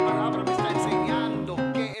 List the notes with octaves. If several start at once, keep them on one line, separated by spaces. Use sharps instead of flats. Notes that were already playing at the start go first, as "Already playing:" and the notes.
Already playing: D#3 D#4 F#4
C3
C2
F#4
C#3 F4 G#4
F4
D#4 F#4
D#2
D#4 F#4
C#3 C4 D#4
D#2
C#3 C4
C4